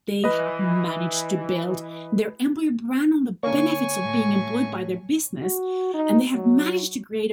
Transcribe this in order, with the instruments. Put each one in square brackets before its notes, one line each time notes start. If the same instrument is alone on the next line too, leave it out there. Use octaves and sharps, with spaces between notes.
[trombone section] E3 [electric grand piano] B4 D#5
[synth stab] D3 A#3 [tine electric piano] C#5 [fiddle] G#5 C#6
[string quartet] A2
[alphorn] F#4
D#4
F#3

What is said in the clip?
they have managed to build their employer brand on the benefits of being employed by their business. And they have managed to create